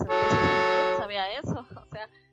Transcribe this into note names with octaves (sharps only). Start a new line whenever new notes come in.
F#3 A4 C#5